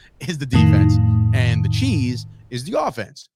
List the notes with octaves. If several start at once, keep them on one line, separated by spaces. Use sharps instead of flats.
F2 A2 D#3